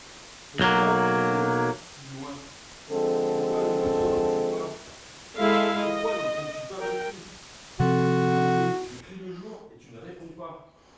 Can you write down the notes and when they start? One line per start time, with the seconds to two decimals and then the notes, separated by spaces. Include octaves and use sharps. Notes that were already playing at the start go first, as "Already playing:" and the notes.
0.60 B1 F#3 A#3
2.91 D3 F3 G#3 C4 A4
5.38 G#3 E4 A4 E5 F5
5.81 D#5
6.77 A#4 G5
7.80 C3 F3 C4 F#4 A4 F#5